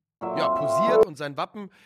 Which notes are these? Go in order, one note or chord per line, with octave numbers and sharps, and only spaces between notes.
A#2 F#3 E5
C4
F4 E5
C6
F3 G3 A3 A4